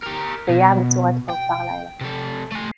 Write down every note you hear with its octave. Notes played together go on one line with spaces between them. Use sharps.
G4 A#4
B2
G5
C3 A4
A3 G#5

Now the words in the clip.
כפייה אה, בצורת פרפר לילה.